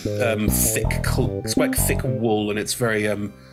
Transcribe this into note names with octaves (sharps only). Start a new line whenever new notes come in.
G#2
B1
A2
E1
D#1
G2
A2
C4
F#1
C3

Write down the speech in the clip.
um, thick. It's quite thick wool, and it's very um,